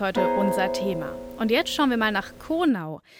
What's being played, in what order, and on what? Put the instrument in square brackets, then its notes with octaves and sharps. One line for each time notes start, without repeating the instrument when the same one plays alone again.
[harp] B3 E4 G#4 C5 C#5 A#5